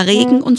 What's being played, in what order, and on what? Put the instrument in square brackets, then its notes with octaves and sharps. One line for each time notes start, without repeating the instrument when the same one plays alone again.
[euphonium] B3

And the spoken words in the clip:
Regen und